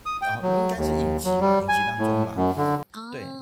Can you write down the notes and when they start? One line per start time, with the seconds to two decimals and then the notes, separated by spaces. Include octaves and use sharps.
0.06 D#6
0.22 G5
0.42 F#3
0.77 D#2
1.25 F#3
1.40 G3
1.68 G#5
1.99 A2
2.36 F#2
2.57 D3